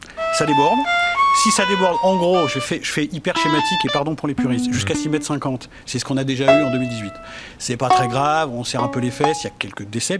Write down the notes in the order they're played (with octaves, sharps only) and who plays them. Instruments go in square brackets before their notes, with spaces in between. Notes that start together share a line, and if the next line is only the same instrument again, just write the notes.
[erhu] E5
A5
F5
C#6
B4
A#5
D5
[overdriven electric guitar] E4
A5
D5
[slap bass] B3
G2
D4
[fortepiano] E5
[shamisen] F#4
C#4
G#5